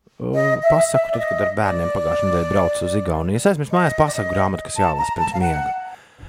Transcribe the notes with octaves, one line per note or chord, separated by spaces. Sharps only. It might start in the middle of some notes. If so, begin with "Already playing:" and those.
D#5
E5
E5
D5
D#5
D5
D#5
D5
D#5
A5
A#5
A5
F5
F#5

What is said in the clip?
Uh, pasaku, tad, kad ar bērniem pagājušajā nedēļā braucu uz Igauniju. Es aizmirsu mājās pasaku grāmatu, kas jālasa pirms miega.